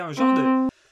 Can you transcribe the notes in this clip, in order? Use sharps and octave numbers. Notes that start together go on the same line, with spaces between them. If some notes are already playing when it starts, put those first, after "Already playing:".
C4